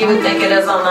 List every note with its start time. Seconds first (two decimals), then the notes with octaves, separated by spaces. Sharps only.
0.02 G3
0.08 A3
0.14 A#4
0.20 E4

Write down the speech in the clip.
you would think it is on the